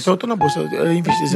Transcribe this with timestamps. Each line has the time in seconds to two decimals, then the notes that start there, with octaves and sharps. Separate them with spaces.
0.41 G#5
1.09 A5